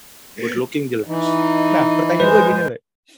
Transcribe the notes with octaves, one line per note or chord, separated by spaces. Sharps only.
E3 D#4
G#3 B4 C5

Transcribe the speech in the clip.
good looking jelas Nah, pertanyaan gue gini loh.